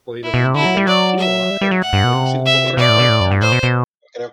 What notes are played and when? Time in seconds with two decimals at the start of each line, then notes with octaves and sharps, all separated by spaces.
0.24 E4
0.34 B2
0.45 C3
0.55 D3 E4
0.65 F#3
0.77 G3
0.87 F#3 D5
1.19 E5
1.50 G3
1.61 G3
1.71 F#3
1.82 F#5
1.93 G2
2.04 B2
2.14 C3
2.46 E5
2.77 B2 D5
2.89 A2
2.99 B2
3.09 A2
3.20 F#2
3.31 G2
3.41 A2 C5
3.52 B2
3.63 B2